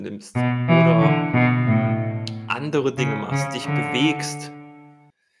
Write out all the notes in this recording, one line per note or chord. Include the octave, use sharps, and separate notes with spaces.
B2
E3
D3
B2
A2
C#3
C#3
D3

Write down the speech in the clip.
nimmst oder andere Dinge machst, dich bewegst